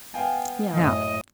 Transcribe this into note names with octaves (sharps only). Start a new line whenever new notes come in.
B3 F5 G5 G#5
F#1 A2 D#5